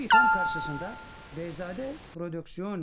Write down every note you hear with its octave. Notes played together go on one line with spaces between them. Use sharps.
A5 F6